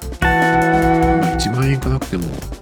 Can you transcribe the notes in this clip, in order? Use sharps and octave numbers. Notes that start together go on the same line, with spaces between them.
E3 F#4 F#5 A5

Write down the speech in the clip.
まあ1万円いかなくても